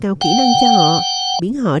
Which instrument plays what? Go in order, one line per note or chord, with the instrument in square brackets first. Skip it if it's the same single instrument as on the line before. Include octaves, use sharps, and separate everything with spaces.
[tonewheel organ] F#5 G5